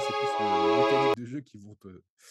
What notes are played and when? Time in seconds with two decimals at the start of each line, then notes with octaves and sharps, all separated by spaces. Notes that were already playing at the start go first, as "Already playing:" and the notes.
Already playing: G#4 C#5 G#5
0.34 E4 G#4 C#5